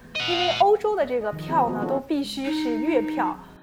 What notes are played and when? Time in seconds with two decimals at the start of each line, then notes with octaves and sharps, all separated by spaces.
0.15 D#5 F#5
1.21 D#5
1.33 D#3 F3
1.48 D#3 F3 A#3 C4 G#4
1.65 G3 B3 F#4
1.80 C4 C#4 D#4 F4 A4 C#5
2.45 D#4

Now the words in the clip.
因为欧洲的这个票呢，都必须是月票，